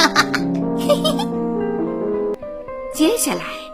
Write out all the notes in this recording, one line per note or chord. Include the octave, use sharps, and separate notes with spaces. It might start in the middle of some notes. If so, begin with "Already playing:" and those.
Already playing: G3
C#3
F3
A#3
F3
A#3
A#3
G#4
E4
G#3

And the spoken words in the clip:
嘿嘿嘿。接下来，